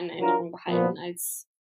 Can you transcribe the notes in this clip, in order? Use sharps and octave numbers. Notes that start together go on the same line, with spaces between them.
F#3 D4 F4 A#4
A#2 F3 B3